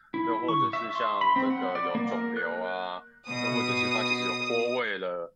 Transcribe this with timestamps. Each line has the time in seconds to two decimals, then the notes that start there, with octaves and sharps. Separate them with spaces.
0.14 E4
0.48 C#6
0.73 E5
0.95 C6
1.21 B5
1.36 C4
1.50 F#5
1.75 D5
1.95 A#3
2.11 A#4
2.37 F#6
3.28 B2 D#6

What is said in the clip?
又或者是像这个有肿瘤啊，嗯、又或者是它其实有脱位了。